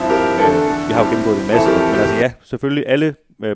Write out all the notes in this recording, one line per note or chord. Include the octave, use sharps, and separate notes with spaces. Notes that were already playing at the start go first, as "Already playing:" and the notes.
Already playing: G2 F3 C4 E4
G4 A#4
E2 D3 A3 D4 A4
A4
A4
A2 G3 C4 E4 G4
F2 E3 A3 C4 E4 A4
G4 A#4
A4
G4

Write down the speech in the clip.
Øh, vi har jo gennemgået det en masse, men, men altså ja, selvfølgelig alle øh,